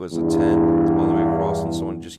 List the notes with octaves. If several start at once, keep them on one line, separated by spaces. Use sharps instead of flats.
E2 G2